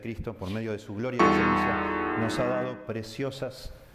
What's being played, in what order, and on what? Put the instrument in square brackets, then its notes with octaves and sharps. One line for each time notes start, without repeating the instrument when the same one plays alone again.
[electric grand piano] E2 G3 D#4 F4 A4 C#6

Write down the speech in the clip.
Cristo, por medio de su gloria y excelencia, nos ha dado preciosas